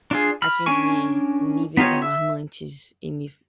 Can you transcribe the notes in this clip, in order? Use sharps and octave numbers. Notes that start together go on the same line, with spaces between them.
D4 F4 G#4
B5 F6
C#4 D4 A#4 G#5 C#6
B3 D#4 F4 G4 C#5
E5 E6